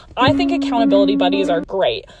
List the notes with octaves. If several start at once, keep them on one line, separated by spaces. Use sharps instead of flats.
C#4
C#4
D4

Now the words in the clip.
I think accountability buddies are great.